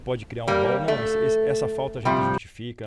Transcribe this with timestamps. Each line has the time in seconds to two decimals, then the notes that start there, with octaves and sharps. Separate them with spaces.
0.47 G3 A#3
0.88 A3
2.05 C3 F3 G3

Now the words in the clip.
pode criar um rol, não, esse, esse, essa falta a gente justifica,